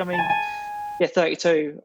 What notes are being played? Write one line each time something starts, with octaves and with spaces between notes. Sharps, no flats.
A5
G#5
A5
G#5